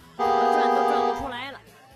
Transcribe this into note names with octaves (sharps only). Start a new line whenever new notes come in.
A#3 B3 G4 G#4